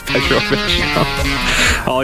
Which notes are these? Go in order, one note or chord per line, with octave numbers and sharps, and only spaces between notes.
C#3
F3
G#3
G#3
F3
D3
C#3
C#3
B2
B3